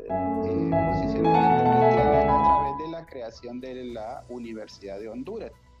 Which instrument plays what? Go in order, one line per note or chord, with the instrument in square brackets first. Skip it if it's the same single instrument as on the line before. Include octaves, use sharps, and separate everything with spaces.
[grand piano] F#2 E5 G#5
A3
F#2
E3
G#1 E5 G#5
F#2
A3
E3
G#5
A3 F#5 A5
B2 F#5 A5
A3 F#5 A5
A3 E5 G#5
C#2 D5 F#5
C#2 E5 G#5
C#2 G#5 B5
G#5 B5